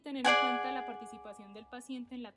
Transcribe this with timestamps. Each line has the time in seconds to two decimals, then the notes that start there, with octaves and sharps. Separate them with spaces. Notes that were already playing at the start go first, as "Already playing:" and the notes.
0.24 G#4 D5 F#5 G#5